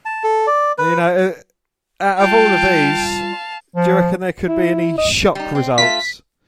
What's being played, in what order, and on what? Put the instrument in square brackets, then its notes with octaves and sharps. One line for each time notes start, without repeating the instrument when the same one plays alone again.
[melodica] A5
A4
D5
B4
[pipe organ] G3 F4 [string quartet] F5 A5 [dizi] G5
[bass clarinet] F3
[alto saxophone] E4
D#5
[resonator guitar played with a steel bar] G3 D#4
C4
[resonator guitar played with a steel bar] A3 F4 [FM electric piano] B6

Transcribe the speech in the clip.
you know, uh, out of all of these, do you reckon there could be any shock results?